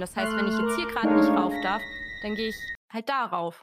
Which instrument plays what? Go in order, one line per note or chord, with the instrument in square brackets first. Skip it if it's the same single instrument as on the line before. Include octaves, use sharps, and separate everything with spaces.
[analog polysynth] A3 C6 F6 F#6
A#4 D6
G#3 A3 D4 D#4 C#5 F5
A#6 B6